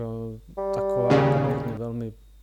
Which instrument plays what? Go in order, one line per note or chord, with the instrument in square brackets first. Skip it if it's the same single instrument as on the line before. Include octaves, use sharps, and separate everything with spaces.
[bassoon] G3
[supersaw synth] D#2 C#3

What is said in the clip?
uh, taková poměrně velmi